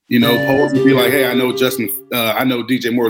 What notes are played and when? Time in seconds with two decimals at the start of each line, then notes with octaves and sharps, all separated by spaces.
0.21 C#3 D5
0.74 G4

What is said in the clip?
You know, Poles will be like, "Hey, I know Justin, uh, I know DJ Moore